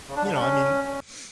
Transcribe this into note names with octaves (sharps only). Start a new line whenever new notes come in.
C#3
D4
D3
G3
C#4